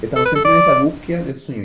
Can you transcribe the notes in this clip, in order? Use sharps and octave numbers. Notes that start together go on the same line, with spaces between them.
A4
B4
A4
D5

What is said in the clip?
estamos siempre en esa búsqueda del sueño.